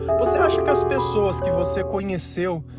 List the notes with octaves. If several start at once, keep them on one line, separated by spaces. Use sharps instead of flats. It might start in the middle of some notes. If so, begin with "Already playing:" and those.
Already playing: G4 A4
G#4 E5
A4
F#4 G#4
F4 G4
A4
F#4 G#4
B5
C#5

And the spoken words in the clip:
Você acha que as pessoas que você conheceu,